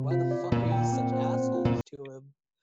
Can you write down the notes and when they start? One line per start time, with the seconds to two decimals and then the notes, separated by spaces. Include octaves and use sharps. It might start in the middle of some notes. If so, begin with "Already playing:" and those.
Already playing: C3
0.11 F4
0.31 D5
0.52 A#2 F4
0.72 G5
0.93 C4
1.13 C5
1.33 C4
1.54 F4
1.65 A#2